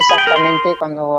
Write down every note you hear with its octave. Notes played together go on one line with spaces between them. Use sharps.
B5
G#4
G5
A#4
C6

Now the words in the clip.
exactamente cuando